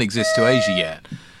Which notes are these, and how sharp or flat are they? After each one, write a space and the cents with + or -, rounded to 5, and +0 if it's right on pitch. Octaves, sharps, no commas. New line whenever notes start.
D#5 +45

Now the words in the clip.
exist to Asia yet.